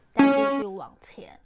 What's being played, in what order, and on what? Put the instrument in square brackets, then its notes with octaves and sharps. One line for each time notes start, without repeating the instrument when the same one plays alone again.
[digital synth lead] C#4